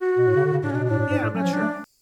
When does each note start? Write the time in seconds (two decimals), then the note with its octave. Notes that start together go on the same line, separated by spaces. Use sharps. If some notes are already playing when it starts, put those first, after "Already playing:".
Already playing: F#4
0.18 B2
0.27 A2
0.36 C#3
0.45 D3
0.53 C#3
0.63 A2 D4
0.70 B2 C#4
0.75 D4
0.80 B2
0.86 A2 D4
0.99 A2
1.11 G#2
1.23 A2
1.34 F#3 C#4
1.44 F3
1.53 F#3 D4
1.61 A3